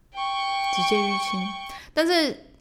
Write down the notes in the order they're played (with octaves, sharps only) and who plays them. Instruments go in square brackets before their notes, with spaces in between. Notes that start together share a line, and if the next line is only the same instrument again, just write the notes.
[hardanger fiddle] G5 C#6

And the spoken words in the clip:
直接淤青。但是